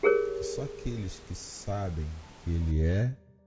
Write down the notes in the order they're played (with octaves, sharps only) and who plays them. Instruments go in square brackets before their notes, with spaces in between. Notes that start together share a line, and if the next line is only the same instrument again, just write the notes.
[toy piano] G4 G#4 A#4 C#5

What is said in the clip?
que só aqueles que sabem que ele é